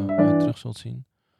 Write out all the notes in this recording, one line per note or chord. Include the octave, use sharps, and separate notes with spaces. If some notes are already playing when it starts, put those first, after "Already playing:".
Already playing: G2
E5
E3 D4 D5